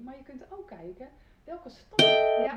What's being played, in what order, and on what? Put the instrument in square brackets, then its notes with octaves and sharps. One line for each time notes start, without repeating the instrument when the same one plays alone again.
[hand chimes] A4 D#5 E5 [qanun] G5